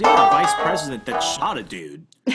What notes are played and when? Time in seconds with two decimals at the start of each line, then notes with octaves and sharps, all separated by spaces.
0.04 E3 G3 A#3 A4
0.17 G4
0.31 G4
0.44 G#4
0.58 D#3 F#3 A3
1.12 E3 G3 B3